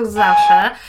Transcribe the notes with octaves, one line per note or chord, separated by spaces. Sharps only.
G#5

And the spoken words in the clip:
od zawsze.